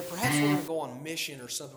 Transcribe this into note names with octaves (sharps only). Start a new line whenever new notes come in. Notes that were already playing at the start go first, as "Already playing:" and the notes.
C3
D3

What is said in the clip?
Perhaps we're going to go on a mission or something.